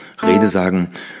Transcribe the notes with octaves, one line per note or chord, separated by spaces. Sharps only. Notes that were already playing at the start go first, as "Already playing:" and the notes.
A3